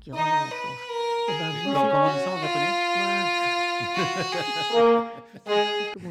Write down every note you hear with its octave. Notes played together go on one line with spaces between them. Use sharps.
D#4 D#5
B4
A#4
G#4
C#4
F#4
F4
F#4
G#4
A#3
G#3 G#4